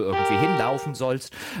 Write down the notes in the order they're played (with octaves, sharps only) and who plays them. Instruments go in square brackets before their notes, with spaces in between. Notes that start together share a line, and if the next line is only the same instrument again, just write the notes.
[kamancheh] G4 A#4